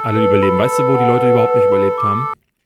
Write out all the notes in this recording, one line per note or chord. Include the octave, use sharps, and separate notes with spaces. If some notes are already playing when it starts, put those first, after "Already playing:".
Already playing: A4
B4
B5
B4
F#5
B4
B4
B5
D6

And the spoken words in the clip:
alle überleben. Weißt du, wo die Leute überhaupt nicht überlebt haben?